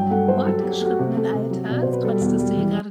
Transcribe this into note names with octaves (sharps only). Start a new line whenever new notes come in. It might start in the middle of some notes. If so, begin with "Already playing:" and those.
Already playing: G2 F#3 G5
A3 F#5
F#3 C5
F#3 A4
F#3 G4
G4
A3 F#4
C3
A3
C3
F#3
B2 D5
B2 C5
B4
G3 A4
E2
G3
E3